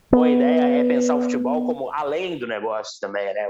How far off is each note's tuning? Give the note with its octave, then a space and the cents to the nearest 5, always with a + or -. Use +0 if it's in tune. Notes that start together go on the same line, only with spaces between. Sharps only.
B3 +0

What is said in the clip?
Ou a ideia é pensar o futebol como além do negócio também, né?